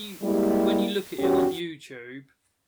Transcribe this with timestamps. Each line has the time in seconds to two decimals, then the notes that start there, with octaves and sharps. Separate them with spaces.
0.22 G3 G#3 A#3 E4 G4
1.19 E2 G2 C#4 F#4 G4